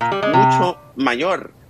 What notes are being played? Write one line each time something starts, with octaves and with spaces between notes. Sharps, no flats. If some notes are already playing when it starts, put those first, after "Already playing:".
A#2
G3
G#3
C3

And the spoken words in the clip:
mucho mayor